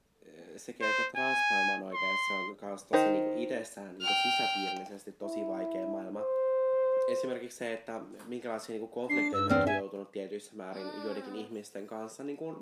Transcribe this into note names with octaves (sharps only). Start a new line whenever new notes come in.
C5
G#5
C6
D#3 D#4 C5
G5 F6
E4
C5
D4 C7
G2 E6
E2 C4 F6
E5 G#5